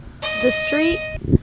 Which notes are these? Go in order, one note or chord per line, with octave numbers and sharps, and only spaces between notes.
D#5